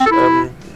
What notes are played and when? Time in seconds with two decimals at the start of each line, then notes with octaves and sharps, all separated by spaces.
0.01 C4
0.06 A4
0.12 E4